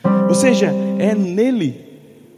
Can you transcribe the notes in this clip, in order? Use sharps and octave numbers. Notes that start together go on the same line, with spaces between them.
G3 C4